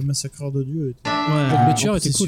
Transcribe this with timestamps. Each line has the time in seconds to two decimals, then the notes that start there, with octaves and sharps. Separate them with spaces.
1.05 D4 E5
1.49 A#2 F#5